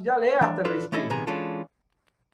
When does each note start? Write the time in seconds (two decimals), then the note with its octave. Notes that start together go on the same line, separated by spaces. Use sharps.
0.41 E3 D4
0.65 D4 F4 A4 B4
0.92 E3 A3 C#4 E4 A4 D#5
1.10 B1 C3 D#3 B3 G#4 A#5
1.27 E3 G#3 C#4 D4 F4 A4